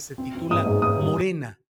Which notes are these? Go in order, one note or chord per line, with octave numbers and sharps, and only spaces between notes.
C4
C4
G#2 D#6
G#2
G#2 D#6
G3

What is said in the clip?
se titula Morena,